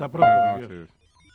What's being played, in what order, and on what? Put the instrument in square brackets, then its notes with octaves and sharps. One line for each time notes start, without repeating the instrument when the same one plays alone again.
[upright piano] F5